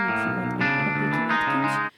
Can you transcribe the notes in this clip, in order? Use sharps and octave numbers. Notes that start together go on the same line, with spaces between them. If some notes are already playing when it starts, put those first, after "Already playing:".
Already playing: A#3
A2
B1
B1
C#3 D4
D2
D2
E3
G#3 D#4
C#3
G#3